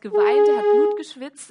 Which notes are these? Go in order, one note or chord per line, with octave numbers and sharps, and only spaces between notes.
G#4